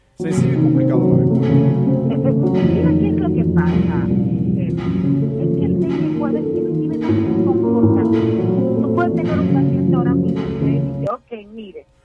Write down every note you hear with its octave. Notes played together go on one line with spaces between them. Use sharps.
F#3
C3
D#3
C4
F#3
C3
A3
C#3
F#3
C4
A3
C#3
F#3
F2
D#3
A3
F#3
F2
F3
C2
A#2
C2
F3
C2
F3
F#2
C#3
A3
F3
F#2
F4
D#3
A#3
A4
F4
D#3
A#3
A2
F#3
F4
A#3
A2
A3
A#2
F#3
C4
A3
A#2
F3
F#2
C#3
F#2
F3
F#2
A3
C#2
C#3
C#4